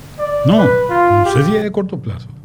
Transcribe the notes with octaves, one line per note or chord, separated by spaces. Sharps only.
D5
B4
F4
G4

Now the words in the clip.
No, no sé si es de corto plazo.